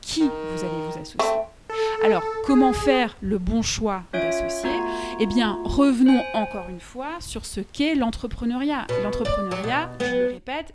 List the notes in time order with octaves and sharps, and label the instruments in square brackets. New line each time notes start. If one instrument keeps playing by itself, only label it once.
[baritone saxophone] D#3
[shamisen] A3 C4
[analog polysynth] A4
G#4
[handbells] C#4 F4 C#5 E5 G#6 D7
A3 B3 F4 F#4 A#5 G#6
C5 G#5
[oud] B2
D5
F#3
B2
B3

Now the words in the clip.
qui vous allez vous associer. Alors, comment faire le bon choix d'associer Eh bien, revenons encore une fois sur ce qu'est l'entrepreneuriat. L'entrepreneuriat, je le répète,